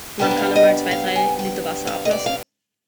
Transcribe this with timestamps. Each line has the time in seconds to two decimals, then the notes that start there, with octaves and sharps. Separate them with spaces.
0.19 C3 G3 B3 D4 G5
0.31 G5
0.37 F5
0.55 D#5
0.91 F5
1.16 G#5
1.39 G5
1.87 F5
2.05 D#5
2.11 D5
2.26 F5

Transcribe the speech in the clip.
Man kann einmal zwei, drei Liter Wasser ablassen